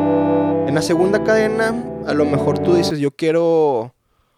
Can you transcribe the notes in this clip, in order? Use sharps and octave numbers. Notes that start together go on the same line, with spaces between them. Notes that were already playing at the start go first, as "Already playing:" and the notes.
Already playing: G2 E3 D4
D4
D2 C3 E3 E4
C4
B3
F#2 D3 A3
B3
A3
G3
G3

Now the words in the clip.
En la segunda cadena, a lo mejor tú dices, yo quiero